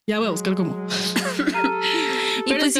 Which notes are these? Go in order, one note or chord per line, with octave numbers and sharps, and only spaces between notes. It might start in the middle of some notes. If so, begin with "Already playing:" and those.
F#3 G#3
G4 A4 A#5 F6 D#7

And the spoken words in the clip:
Ya voy a buscar cómo. Pero pues sí.